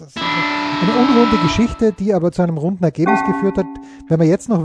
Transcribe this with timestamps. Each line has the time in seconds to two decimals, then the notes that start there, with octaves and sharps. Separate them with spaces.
0.17 D4 E4
3.06 C#4 G4 F5 A5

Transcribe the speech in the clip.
es ist eine unrunde Geschichte, die aber zu einem runden Ergebnis geführt hat. Wenn wir jetzt noch